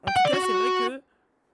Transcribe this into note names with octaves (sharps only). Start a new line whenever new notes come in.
G5
F#5
D5
F#4